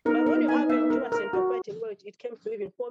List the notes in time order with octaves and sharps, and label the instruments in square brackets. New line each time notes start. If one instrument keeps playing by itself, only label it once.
[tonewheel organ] B3 D#4 [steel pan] A#4
[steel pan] A#4
G#5
E5
A#4
A#4
F#4